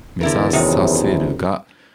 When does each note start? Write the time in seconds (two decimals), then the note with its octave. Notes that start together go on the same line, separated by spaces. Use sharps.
0.21 E2 D3 E4 A#4
0.53 C2 F#2 C3 D#3 F#5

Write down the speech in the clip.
目指させるが